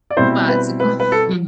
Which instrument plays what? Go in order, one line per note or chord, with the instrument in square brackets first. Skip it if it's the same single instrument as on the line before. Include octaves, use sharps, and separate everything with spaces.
[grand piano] D5
B2 G3 C4 E4 C5
B4
B4
B4
A4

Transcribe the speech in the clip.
o básico.